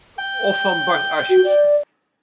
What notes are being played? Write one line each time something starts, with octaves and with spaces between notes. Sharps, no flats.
G5
F#4
D5